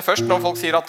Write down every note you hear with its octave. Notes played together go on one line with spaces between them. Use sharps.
A#2